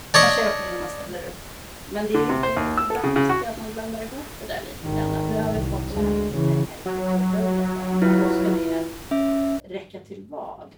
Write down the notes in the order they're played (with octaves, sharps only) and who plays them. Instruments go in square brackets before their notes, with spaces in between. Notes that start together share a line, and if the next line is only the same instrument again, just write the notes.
[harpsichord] D4 C#5 D#5 C#6
[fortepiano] D3
C3
C5
D#2
E6
A4
C#3
C#3
F#4
[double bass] G#1 D#3
C2
D2 G#3
C#3 E3
[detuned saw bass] F#3
[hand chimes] E4 F4 B4
C#4 E5